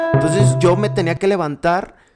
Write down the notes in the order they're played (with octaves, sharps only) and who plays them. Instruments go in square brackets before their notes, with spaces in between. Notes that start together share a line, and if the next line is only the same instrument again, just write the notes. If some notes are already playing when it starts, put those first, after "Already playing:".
Already playing: [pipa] E4
[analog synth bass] C#3
C3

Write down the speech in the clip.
Entonces yo me tenía que levantar.